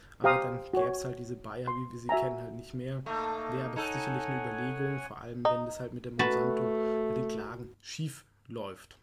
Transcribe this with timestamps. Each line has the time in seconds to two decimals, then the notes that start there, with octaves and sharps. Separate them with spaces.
0.24 G4 C5 F5 A#5 D#6
0.74 F#4 C#5
1.68 C6
2.09 F#4 E5 G#5 A#5
3.06 A3 A#3 D#4
3.76 D#4 A4 C#5 F#5 G#5
5.45 D#4
6.19 A3 F#4 B4 A5